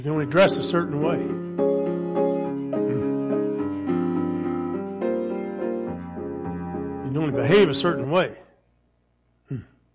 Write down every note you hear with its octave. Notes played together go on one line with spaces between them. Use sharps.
G2
F3 G#3 C#4 G4
G2
F3 G#3 C#4 G4
F3
G#3 C#4 G#4 C#5
F3
G#3 C#4 G#4 C#5
C#3
G#3 D#4
C#3
G#3 D#4
G2
F3 C4
G2
F3 C4
G3
A#3 F4 C5
G3
A#3 F4 C5
F2
C#3 F3 G#3
F2
C#3 F3 G#3
C#3
G#3 C#4 G#4 C#5
C#3
G#3 C#4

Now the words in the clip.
can only dress a certain way. You can only behave a certain way.